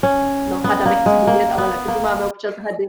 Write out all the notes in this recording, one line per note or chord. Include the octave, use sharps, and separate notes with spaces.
C#4
B3
A#3
G#3
A#3
B3
A#3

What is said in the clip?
no hada nechci mhm. vidět, ale taky tu máme občas hady.